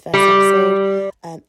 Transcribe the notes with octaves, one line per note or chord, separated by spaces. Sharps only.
G3